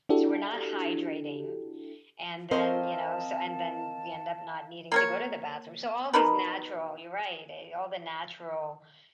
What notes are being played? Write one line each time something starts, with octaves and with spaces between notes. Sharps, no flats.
D4 E4 F#4 G4 A4
C4 A#4 C5 C#5 D#5 F5 A5
A#3 A#4 C#5
B2 D#4 A#4 B4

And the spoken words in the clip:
So we're not hydrating and then you know so and then we end up not needing to go to the bathroom so all these natural you're right eh, all the natural